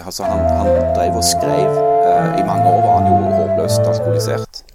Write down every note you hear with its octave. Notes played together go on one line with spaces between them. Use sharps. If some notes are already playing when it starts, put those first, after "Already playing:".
F5
E2 E5
F5
C5
E5
F5
F2
D3 E5
F5
E5
F5
E3
A2
G2
E5
E5
A2 D5
A2 B4
A4